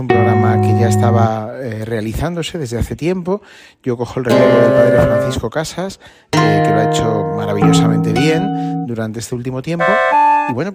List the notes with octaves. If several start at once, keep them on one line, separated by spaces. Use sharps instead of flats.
G#2 F#4
C3 G#3 A3 D5
D#3 F4
E3 C#4
F#5
C5 D5 E5 F#5
D4 G#5 A5